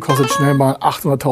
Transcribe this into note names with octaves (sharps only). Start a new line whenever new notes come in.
C5
C#5
A4
C#5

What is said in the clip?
kostet schnell mal 800.000